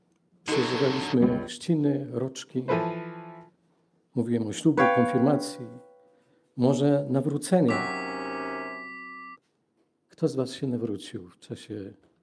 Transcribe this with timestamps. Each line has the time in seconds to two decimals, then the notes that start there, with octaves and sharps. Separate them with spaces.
0.48 D3 F#3 D#4 A4
1.20 C#2 G2
2.68 E3 F3 A4 B4 C5
4.77 B4 C#5 F5 G5
7.69 D#2 C3 F#3 C4 C#4 F#4 D6 B6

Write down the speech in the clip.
Przeżywaliśmy chrzciny, roczki. Mówiłem o ślubu, konfirmacji, może nawrócenia. Kto z Was się nawrócił w czasie